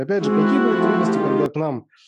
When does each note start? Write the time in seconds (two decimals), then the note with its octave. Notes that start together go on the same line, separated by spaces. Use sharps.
0.22 E3 G#3 C4 E4 F#4
0.68 F3 A3 C4
1.14 D#3 G#3 F4 G4